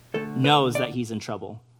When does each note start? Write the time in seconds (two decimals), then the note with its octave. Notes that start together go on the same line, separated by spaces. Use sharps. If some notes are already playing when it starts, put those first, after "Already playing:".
0.14 D2 D3 A3 A4
0.44 B4
0.75 D5